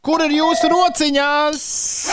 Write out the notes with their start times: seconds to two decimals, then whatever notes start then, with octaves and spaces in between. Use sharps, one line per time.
0.13 G5
0.33 G5
0.43 F5
0.52 E5
0.61 F5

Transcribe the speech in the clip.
Kur ir jūsu rociņās?